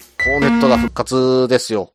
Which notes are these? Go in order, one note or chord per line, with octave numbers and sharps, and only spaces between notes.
B6
A#3